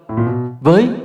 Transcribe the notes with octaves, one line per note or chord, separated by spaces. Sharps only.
A2
A#2
B2